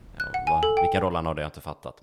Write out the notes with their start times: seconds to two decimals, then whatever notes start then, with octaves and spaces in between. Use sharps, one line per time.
0.20 F#6
0.34 F#5
0.47 G#5
0.63 A4
0.77 G5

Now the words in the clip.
Ja, vilken roll han har det har jag inte fattat.